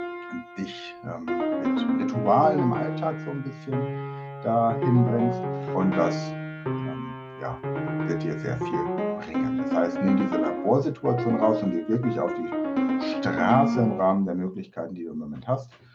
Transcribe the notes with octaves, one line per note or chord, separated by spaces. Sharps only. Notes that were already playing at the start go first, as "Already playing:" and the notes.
Already playing: F4
F4
D#4
C#4
C4
A#3
C4
C4
G#3
G#3
F#3
F3
D#3
C#3
C#3
F3
F#3
G#3
F#3
C#3
C#3
D#3
D#3
D#3
C3
C#3
D#3
D#3
D#3
F3
F3
F#3
G#3
C4
C#4
C4
C#4
C#4
C4
C4
D#4
F4
C#4
F#4
F4
C#4
D#4
F4
F4
D#4
C#4
C4
C4
D#4
C#4
C#4
A#3
A#3
F#3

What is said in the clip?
dich ähm, mit Ritualen im Alltag so ein bisschen dahin bringst und das ähm, ja, wird dir sehr viel bringen. Das heißt, nimm diese Laborsituation raus und geh wirklich auf die Straße im Rahmen der Möglichkeiten, die du im Moment hast